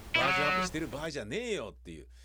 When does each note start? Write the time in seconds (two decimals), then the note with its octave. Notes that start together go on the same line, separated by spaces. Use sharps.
0.16 E4
0.22 F3
0.28 F#3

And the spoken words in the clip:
バージョンアップしてる場合じゃねえよっていう。